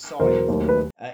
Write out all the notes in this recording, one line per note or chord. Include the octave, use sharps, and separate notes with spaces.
E2 B2 F#3 A#4 C5
D#2 D#3 F#3 A3
B4